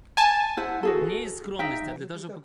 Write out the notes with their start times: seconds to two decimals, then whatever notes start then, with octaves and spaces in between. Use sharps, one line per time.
0.17 G#5 A5
0.57 E4 C5 F#5
0.83 F#4 G#4 A4
1.59 D#4 E5 G5